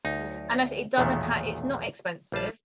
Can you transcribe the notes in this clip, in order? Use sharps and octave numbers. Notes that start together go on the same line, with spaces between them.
D2 D#4
B1 E2 A#2 D#3 A3 B3
A#1 G3 F4 A5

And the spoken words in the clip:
Yeah, yeah. and it doesn't have it's not expensive.